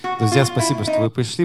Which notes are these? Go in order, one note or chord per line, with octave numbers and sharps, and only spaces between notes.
F#4
F4
E4
D#4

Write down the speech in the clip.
друзья, спасибо, что вы пришли.